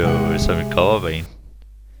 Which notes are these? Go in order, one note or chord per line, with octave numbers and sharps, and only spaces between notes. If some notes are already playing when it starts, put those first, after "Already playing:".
C3 G#3 F#5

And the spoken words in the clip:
jo øh, som et coverband,